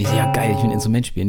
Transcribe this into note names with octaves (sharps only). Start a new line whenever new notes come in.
C#3 C4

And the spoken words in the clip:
Ich so, ja geil, ich will ein Instrument spielen.